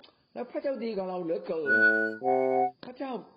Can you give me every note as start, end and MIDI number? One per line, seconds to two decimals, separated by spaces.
1.67 2.13 45
1.67 2.12 90
2.24 2.62 48
2.24 2.65 78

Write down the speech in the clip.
แล้วพระเจ้าดีกับเราเหลือเกินพระเจ้า